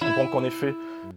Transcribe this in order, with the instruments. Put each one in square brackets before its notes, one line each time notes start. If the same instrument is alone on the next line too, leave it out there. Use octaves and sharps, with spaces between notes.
[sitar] E4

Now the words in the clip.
Je comprends qu'en effet, Mm.